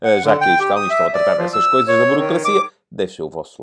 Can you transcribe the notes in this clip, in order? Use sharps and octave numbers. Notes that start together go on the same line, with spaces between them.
F#5
D3
G5
G4
D#6
E5
D5
F3
E6
C#5
D#3
D6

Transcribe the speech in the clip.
já que aí estão e estão a tratar dessas coisas da burocracia, deixem o vosso